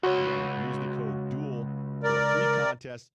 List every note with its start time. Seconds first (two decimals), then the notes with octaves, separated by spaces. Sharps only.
0.03 C#2 F#4 C#5
2.03 A#4 D5